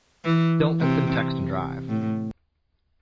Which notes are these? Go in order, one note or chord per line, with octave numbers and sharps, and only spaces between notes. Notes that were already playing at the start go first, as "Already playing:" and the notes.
E3
C3
A2